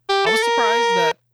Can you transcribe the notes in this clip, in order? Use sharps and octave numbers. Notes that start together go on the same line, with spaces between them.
G4
A4
A#4